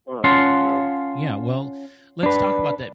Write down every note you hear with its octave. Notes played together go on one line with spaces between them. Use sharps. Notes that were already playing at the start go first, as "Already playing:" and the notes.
C#4 F4 F5 F#5 A5 C6
D4 B4